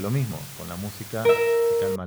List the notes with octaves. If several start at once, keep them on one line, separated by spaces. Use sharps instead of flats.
A#4 E5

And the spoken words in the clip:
lo mismo, con la música se calma